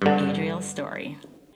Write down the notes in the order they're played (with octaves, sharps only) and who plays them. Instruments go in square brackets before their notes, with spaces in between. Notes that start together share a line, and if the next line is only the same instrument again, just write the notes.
[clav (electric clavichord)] G2 D3